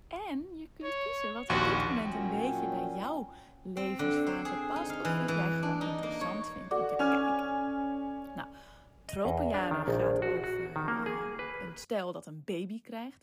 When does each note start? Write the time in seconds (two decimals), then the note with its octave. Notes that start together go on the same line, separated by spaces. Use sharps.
0.83 C#5
1.50 A#1 D#2 F#4 C6
2.06 A#2 F#3 C#4 G5
3.77 C4
3.99 D3
4.27 C5
4.45 G#4
4.76 D#4
4.90 F5
5.05 E3
5.28 E3
5.63 D4
5.81 D#4
6.03 A#3
6.21 C#5
6.71 F#4 A4 D5 D6
6.99 C#4 G#5 F6
9.09 D#5
9.25 E2
9.54 D4
9.71 D#3
9.88 A#1
10.22 F#4
10.44 F#4
10.76 D#3
10.88 A#3
11.06 G#4
11.39 B4